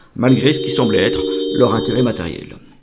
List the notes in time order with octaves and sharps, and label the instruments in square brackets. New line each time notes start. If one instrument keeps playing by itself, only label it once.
[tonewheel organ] D4 D#4 F#4 G4 A#4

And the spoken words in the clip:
malgré ce qui semblait être leur intérêt matériel.